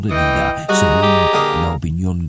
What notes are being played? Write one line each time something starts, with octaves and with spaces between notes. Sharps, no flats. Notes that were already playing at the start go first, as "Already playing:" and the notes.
E3 D#5 G5
G3 F#4 G#4 D#5 A#5
G4
D3 A#3 D#6